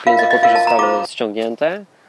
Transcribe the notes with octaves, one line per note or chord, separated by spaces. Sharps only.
F4 A#4 F5
D#5
D#5
F4 A#4 F5
A5
A#5
F4 C5 D6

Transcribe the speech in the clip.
pieniądze po pierwsze zostały ściągnięte,